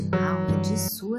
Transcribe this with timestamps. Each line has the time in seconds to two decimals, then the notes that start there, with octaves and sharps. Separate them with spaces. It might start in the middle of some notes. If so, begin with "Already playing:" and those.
Already playing: G2 E3 G3
0.13 F#3
0.48 G2 E3 G3